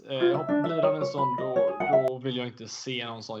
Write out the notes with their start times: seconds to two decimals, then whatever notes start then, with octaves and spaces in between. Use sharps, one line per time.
0.20 F4
0.34 E5
0.49 D4
0.64 E5
0.83 C#5
1.01 C#5
1.18 B5
1.38 D#5
1.56 C#5
1.68 G#4
1.80 F#5
1.93 E5